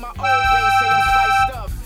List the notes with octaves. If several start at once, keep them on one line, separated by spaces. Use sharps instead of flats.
G5 E6